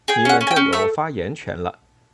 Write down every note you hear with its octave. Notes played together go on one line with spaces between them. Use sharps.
G#4 G5
C#4 F#5
C#4
G#5
G5
C#4
A3 E5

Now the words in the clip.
你们就有发言权了。